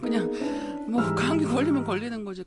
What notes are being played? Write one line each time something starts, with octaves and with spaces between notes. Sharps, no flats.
A#3 B3 D#4 G#4 A#4 B4
C#4 D4 E4 B4
G#2 E3 G3 E5 E6 F6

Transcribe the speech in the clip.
그냥 뭐 감기 걸리면 걸리는 거지